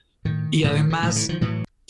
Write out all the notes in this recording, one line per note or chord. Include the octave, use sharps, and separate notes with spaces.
A2 D#3
A2 D#3
D#3
D3
A2 D#3
D3 E3
D#3 F3
A2 E3 F#3